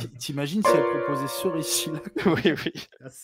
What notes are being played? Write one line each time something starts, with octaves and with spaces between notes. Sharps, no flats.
F4 A#4 B4 C#5 D5 C6